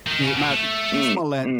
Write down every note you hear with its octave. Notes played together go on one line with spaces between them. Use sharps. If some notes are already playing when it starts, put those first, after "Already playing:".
D#3
C#3
B2
A3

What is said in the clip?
Niin mä tismalleen, mm, mm.